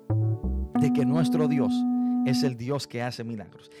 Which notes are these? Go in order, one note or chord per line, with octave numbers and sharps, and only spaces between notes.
A2
C2
B3